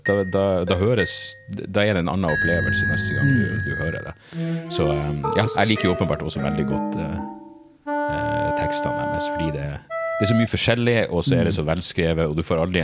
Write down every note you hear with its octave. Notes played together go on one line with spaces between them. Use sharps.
A#6
C5
A#6
G#1 F#2 G#6 A#6
E3
F4
A4 A#4 A5 A#5 D#6 E6
F#4 G4 D#5 E5 D#6
G#3 A#4 C#5 F#5
D#4 D5 A5
C#4 E4
D4
E5